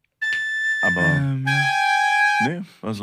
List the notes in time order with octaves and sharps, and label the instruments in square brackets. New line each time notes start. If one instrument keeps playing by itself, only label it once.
[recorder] A6
[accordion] G5 G#5 [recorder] G#6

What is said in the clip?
Aber, Ähm, ja. Ne, also.